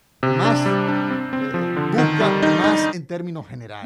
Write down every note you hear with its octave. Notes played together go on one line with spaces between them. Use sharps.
C3
D4
G3
D4
C4
C4
F3
D3
D#3
G3
D#4
D#4